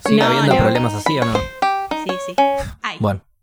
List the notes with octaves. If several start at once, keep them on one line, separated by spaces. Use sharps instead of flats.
C#5
D#4
C4
D#4
B5
C#5
C5
G4
D#4
C#5
C#4